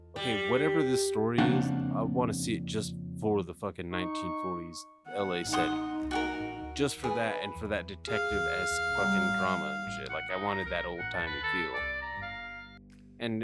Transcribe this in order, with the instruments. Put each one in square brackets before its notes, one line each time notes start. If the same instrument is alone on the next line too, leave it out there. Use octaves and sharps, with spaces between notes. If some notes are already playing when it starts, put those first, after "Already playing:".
[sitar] G3
[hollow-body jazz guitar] F2 C#3 A#3 D4 F#5
[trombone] D#4 [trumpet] C#6
[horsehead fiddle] F#5
[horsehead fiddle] D#4 [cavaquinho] F#5 C6 D#6
[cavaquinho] F#4 G4 A#4
[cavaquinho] G#4 [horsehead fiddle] B4
[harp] G#4 [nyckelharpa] F5
[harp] G3 F#5 A#5
[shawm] F#5
D#4
A#5
A#4
F#5
A5
B4
A4
D5
A#5
F5